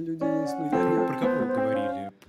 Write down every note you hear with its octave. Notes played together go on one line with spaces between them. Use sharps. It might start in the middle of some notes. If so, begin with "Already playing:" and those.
C#4 D5
F#5
C4 A4
C4 A5
B3 C5
B3
C5
C4
C#4 F5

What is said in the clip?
люди есть. Но а я про, не... про кого говорили?